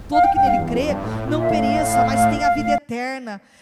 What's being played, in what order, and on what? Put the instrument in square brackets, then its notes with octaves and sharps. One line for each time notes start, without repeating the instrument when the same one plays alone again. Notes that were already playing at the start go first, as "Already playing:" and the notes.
[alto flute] F5
G5
[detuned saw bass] G2 [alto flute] G5
[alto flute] F5
[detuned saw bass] E2
F2
G2
A2
A#2
[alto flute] E5
[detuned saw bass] A2 [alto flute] F5
[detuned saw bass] A2